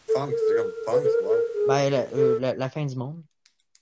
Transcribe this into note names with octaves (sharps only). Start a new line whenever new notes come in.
A4
A#4
A4
A#4
B4
A4
A#4
A4
A#4
G#4
A4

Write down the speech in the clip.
Funk, c'est comme punk, wow. Ben, la, euh, la- la fin du monde.